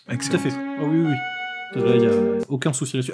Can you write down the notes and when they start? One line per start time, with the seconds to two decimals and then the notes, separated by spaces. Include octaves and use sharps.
0.11 C#4
1.07 F#5
1.72 G3 A#3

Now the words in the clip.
Tout à fait. Oh, oui, oui, oui. Là, il y a aucun souci là-dessus.